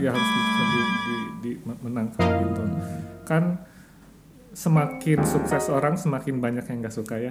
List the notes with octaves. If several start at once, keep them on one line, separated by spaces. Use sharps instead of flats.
G3 A3 B5 D6 G#6
F#2 F3 A#3 E4 D#5 F5
C4 C#7
D#2 F3 G3 G#3 C4 D4
F#4 G#4 D#5 F#5 A#5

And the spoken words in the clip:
ya harus bisa di, di, dimenangkan gitu. Kan semakin sukses orang semakin banyak yang nggak suka ya.